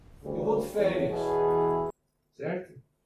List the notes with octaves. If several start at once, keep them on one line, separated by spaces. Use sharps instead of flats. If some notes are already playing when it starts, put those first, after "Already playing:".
D2 C#3 G3
E2 C#5
E2 B2 E3 G#4